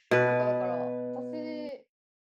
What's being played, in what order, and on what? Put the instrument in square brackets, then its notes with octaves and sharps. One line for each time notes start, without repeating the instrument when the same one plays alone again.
[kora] B2 B4